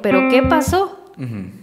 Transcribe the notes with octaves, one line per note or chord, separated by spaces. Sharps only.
C4